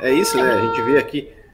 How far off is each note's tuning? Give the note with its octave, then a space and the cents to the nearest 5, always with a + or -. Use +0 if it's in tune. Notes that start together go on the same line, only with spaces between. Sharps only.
A#4 -35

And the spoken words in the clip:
É isso, né? A gente vê aqui,